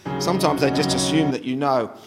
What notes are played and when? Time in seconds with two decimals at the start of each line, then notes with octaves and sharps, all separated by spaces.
0.05 D#2 C#3 F#3 G#4
0.28 D#4
0.51 F#4
0.63 C#4
0.74 D#2 C#3 F#3 D#4
0.91 D#4
1.08 F#4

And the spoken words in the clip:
sometimes they just assume that you know.